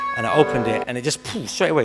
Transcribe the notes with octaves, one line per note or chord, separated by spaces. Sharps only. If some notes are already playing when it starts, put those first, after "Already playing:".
Already playing: C#5
D3 G3 B3